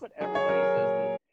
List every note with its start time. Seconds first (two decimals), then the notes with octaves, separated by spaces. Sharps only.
0.21 F#3 G#4
0.35 C#5
0.49 F#3 A#4
0.62 G#4
0.77 A#2